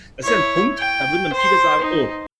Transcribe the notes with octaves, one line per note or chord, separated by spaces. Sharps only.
E4 C#5
G5
C5 C6
D#4